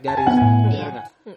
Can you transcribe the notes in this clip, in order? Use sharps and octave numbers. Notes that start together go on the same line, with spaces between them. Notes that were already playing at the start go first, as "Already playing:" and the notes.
A5
G#5
B3 F#5
G#5
A2